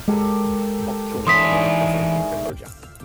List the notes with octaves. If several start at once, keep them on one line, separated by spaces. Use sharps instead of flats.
G#3 G4 A4 A#4
E3 D4 E4 C#5 G#5 C6 D#6 B6
G#2 G#4 C#6